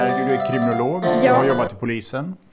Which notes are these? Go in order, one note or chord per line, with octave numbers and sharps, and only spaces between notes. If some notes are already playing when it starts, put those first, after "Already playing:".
Already playing: C3 G3 B3
D5
F5
E5
D5
E5
F5
F2 D3 F3 A3
D5
B4